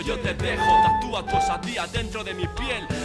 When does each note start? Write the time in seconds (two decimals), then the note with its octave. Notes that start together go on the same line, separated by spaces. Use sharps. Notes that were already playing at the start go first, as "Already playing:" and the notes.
0.58 A5
1.27 G5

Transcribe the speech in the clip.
Yo te dejo, tatúa tu osadía dentro de mi piel.